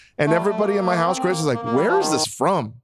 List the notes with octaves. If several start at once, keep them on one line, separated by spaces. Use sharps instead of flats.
A3
G3
A3
A#3
A3
A#3
C4
C4
A#3
A#3
A#3
G3
F3
D#3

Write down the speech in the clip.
And everybody in my house, Grace was like, Where is this from?